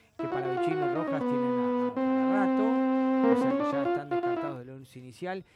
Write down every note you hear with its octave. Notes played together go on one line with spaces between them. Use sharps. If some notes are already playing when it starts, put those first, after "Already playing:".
E4
F#4
F#4
F4
F#4
F4
D#4
C#4
B3
C4
A#3
B3
C4
C#4
D4
C#4
F4
F4
F4
E4